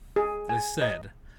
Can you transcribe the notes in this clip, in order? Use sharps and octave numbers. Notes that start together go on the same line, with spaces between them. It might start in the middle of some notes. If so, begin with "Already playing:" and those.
G#4
G#5
D#5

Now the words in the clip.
They said